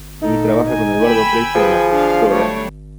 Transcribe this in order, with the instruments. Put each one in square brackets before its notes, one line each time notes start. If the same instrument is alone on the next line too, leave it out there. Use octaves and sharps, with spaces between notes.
[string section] A#2 [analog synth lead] D#4 [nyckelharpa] A4
[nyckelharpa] G#5
[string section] G5 B5 E6
[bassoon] F3 [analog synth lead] G#4 [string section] B4 G5
[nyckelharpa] D4 [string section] F5
[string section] F#3 G3 D4 [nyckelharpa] A3 C#5